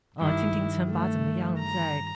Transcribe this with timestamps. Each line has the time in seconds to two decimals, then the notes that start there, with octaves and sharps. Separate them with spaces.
0.21 G2 D#3 E4
0.90 A3
1.59 A#5